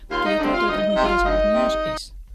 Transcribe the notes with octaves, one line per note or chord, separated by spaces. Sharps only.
D#2 F4 F5
D#4 D#5
D3 G3 C4 D4 D5
F4 F5
D2 D#4 D#5
D#4 D#5
C3 G3
F4 F5
D2 D#4 D#5
C3 G3